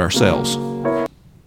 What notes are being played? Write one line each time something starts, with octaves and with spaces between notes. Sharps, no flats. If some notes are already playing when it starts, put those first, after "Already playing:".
C#3 F#3 A#3
B3 E4 A#4 C#5 E5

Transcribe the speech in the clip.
ourselves.